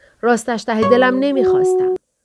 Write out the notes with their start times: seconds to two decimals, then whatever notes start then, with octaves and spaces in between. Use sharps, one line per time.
0.82 G3 C#5
1.35 F#4